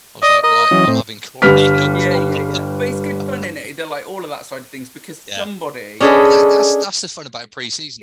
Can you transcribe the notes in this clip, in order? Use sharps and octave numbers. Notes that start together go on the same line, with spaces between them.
D5 D#5
A#4 D#5
E3 F#3 C#4
A2 C4
G1 G3 B4 F6 B6
C#4 D4 G#4 A4 B4 D#5